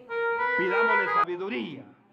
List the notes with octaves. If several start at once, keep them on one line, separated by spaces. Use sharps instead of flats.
A#4
B4
A#4
B4
G#4